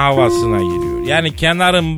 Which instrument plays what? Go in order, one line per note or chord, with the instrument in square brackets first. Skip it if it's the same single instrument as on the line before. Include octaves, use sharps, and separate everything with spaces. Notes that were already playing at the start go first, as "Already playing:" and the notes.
[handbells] F4